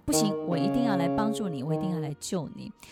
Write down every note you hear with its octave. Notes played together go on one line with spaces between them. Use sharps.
D#3
C#3
D#3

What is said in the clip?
不行，我一定要来帮助你，我一定要来救你。